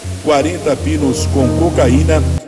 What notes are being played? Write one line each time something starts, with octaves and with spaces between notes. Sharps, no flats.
F#2
D#3 G#3
F#2
D#3 G#3
F2
C3 F3 A#3 D#4
F2
C3 F3 A#3 D#4
E2
C3 E3
E2
C3 E3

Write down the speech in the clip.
40 pinos com cocaína,